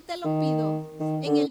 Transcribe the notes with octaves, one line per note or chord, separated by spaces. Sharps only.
D#3
D#3
D3